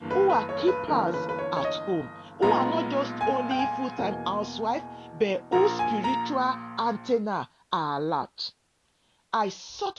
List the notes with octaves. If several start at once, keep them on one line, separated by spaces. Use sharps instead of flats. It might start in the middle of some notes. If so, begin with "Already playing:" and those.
Already playing: G1 G2 E3 A#3
B4
B4
C#5
B4
G1 G2 E3 A#3 C#4 A#4
B4
B4
C#5
C#5
D#5
B1 A#2 G#3 B3 A#5
G#5
G5
G#5
E2 B2 A#3
A#1 A#2 A#3 A#5
G#5
A#5